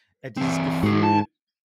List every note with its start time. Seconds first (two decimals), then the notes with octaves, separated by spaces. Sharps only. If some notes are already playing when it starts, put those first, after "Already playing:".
0.37 E3 C4
0.83 G#2 F#4 G#4
1.03 A5